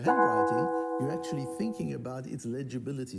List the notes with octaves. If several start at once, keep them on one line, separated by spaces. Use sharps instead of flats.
E4 B4 F#5 G#5 C6